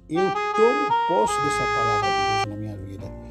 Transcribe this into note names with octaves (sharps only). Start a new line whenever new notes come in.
G4
G#4
G#4
A#4
G#4
G4